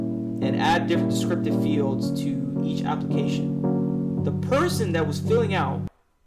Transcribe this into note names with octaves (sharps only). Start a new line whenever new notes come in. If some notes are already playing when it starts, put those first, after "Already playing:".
Already playing: A#2 G3 A#3 C#4 E4
A#2 G3 A#3 C#4 E4
A#2 G3 A#3 C#4 E4
A#2 G3 A#3 C#4 E4
D3 F#3 A#3 C#4
D3 F#3 A#3 C#4
D3 F#3 A#3 C#4
D3 F#3 A#3 C#4
G2 D3 F#3
G2 D3 F#3
G2 D3 F#3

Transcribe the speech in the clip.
and add different descriptive fields to each application. The person that was filling out